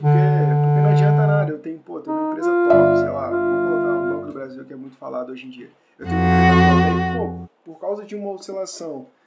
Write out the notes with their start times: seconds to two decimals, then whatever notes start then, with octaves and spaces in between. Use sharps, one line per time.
0.02 D3
2.08 D#4
2.38 F4
2.70 G1 D5 E5
3.29 F4
6.06 F2 F#4